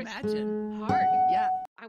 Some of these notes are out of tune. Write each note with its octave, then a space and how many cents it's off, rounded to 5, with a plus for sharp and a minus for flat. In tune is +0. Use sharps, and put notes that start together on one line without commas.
G#3 +40
F#5 +15